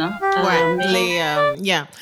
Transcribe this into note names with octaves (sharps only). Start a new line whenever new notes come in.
F5
G4
B4
G5
A#3
B5
D5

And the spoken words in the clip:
Hein. Euh, ouais, mais... les, euh, yeah.